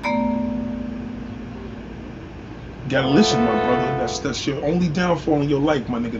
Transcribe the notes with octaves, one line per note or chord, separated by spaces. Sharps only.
A3 B3 D5 A#5
G#1 E2 A3 B3 F4 A4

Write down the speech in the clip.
gotta listen, my brother. That's that's your only downfall in your life, my nigga.